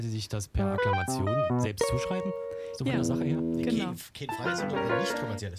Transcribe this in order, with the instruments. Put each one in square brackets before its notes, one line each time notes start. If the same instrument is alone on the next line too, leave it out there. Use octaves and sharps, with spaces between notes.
[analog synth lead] G3
B4
G5
C3
D#5
B2
[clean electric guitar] A#4 C#5
[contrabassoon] E2
[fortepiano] E4 A5
F2 F4 F6 F#6
G2 B3
G3 C#4 A#4
C#4 F4 A#4 B4 C#5
A#3 D4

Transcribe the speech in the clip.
sie sich das per Akklamation selbst zuschreiben? So von Ja. der Sache her? Genau. Kein, kein freies, sondern ein nicht kommerzielles.